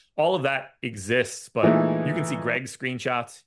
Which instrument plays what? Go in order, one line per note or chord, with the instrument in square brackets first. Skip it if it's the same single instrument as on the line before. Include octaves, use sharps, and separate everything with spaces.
[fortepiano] A#2 E3 G#3 A3 D#4 E4